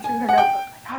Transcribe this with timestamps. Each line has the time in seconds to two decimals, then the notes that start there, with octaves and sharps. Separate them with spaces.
0.04 G#5
0.29 F#5
0.38 G5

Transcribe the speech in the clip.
through her notebook, like, all